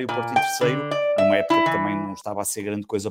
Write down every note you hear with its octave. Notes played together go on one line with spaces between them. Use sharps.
A#2
G5
D3
D5
E5
E4
E3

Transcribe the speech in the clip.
e o Porto em terceiro, numa época que também não estava a ser grande coisa